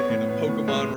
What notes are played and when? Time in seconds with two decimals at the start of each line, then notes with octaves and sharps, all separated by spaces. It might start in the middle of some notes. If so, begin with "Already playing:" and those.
Already playing: B3 C#5
0.10 A2
0.28 B3
0.48 A2
0.68 G#3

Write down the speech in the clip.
in a Pokemon